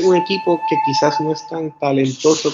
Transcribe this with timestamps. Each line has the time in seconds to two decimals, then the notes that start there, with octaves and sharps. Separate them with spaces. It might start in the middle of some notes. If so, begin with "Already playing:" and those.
0.04 A5